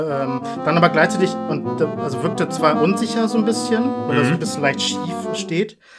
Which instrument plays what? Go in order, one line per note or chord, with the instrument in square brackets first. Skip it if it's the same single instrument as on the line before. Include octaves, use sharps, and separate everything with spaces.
[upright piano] C#3 [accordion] A#3
[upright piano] C#3 [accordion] B3
[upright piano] C#3 [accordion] A#3
[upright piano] F3 [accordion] C4
[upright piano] A2
G#3
A2
F3
A2
F3
[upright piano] B1 [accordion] B3
[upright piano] G3 [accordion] A3
[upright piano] B1 [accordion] A#3
[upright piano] B1 [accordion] A#3
[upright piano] G3 [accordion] A3
[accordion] B3
[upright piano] E3 [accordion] C4
[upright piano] D#3 [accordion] B3
[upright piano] G2 [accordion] A#3
[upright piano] G#3 [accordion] A#3
[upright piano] D#3 [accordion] A#3
[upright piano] G#3
[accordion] B3
[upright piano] D#3 [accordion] C4
[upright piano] A#2 [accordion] B3
[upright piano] A#2
A#1
A#1
A#1
A#2
[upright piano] G2 [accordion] C4
[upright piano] D3 [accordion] B3
[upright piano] G2 [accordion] B3
[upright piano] G2 [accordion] B3
[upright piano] F#3 [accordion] A#3
[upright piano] F#3 [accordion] A3
[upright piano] G3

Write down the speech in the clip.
ähm, dann aber gleichzeitig, und also wirkte zwar unsicher so ein bisschen, weil er so Mhm. ein bisschen leicht schief steht.